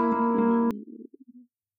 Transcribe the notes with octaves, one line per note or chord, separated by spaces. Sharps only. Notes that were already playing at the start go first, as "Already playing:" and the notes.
Already playing: A#3 E4
A#3
A#3